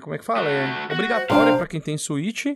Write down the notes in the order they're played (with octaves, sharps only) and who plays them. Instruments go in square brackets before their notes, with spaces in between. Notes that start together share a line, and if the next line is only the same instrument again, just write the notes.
[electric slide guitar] A3 F#4
[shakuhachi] B3 [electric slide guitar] F#4
[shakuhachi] C5
[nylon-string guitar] C3 D4 [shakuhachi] C5 [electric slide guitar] F5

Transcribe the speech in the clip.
Como é que fala? É obrigatória para quem tem Switch.